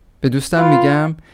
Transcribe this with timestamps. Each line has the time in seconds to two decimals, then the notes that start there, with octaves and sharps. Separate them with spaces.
0.57 F4 G4 B4 F5 B5